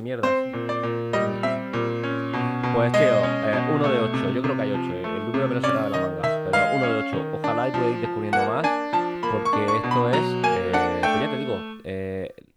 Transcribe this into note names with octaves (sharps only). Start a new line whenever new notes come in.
C4 C5
A#2
D5
A#2
G3 D#5
C4 E5
A#2
C#4
B2
B2
G#3 D#5
C#4
B2
A3
C3
C3
F3
A3
C3
C#4 D5
D#3 D#5
D#3 E5
G#3 F5
C#4
D#3
D4
F3
F3
A#3 F#5
D4 G#5
F3 A5
A#3 B5
C#6
D4
C#6
B2
B5
F#3 A#5
A#3 G#5
D4 F#5
A3 G5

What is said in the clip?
ni mierdas. Mm. Pues, tío, eh, uno de ocho. Yo creo que hay ocho. eh. El número me lo he sacado de la manga. Pero uno de ocho. Ojalá y podáis ir descubriendo más. Porque esto es, eh, pues ya te digo, eh,